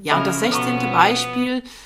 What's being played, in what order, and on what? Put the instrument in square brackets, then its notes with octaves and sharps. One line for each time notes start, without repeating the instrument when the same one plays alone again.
[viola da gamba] C#3 A#4 [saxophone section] F3 C#4 [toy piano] A4 E5 B5
[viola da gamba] B2 [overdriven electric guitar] B3 [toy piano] A4 A#5 C#6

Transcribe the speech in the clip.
Ja, und das 16. Beispiel,